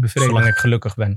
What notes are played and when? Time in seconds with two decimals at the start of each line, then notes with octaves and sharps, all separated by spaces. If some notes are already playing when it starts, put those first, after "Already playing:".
0.18 C#6
0.25 D6
0.32 A#5
0.38 G6